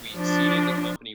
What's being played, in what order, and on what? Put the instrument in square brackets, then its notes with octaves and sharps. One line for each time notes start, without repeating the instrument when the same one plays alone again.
[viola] F3 D4